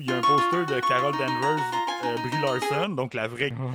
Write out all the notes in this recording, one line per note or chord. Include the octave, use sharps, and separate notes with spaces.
F4
F4 C#6
F4
F#4
F#4
F4 C#6
F4
D#4
D#4
F#4 A#5
F#4 A#5
F4 A#5
F4 G#5
D#4
D#4
D#4
D#5
G#4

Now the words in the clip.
Il y a un poster de Carol Danvers, euh, Brie Larson, donc la vraie.